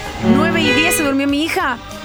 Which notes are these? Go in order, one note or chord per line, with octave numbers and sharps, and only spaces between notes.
A2 F#3
G#4 B4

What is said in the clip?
9 y 10 se durmió mi hija.